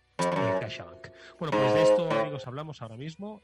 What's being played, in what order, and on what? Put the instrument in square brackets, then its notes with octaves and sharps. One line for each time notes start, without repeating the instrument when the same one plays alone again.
[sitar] F2
F2
F#2
G#2
A2